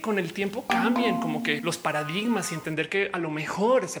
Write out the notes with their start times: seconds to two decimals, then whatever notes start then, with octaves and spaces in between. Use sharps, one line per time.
0.70 A#3 C4 G4
0.96 F4
1.89 C6 D#6 F#6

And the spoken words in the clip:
con el tiempo cambien como que los paradigmas y entender que a lo mejor se